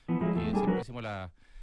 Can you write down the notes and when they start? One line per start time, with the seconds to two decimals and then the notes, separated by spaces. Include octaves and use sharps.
0.08 E3 F3 B3
0.21 F3 F#3 G#3 A3 E4
0.35 E2 A3
0.53 G3 D4 G#4 A4
0.67 F#3 F#4 A#4 B4